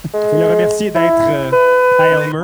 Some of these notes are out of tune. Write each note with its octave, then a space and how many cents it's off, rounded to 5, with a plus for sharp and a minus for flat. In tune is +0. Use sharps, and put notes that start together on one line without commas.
G#3 +25
E4 +10
B4 +25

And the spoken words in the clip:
et le remercier d'être à Elmer.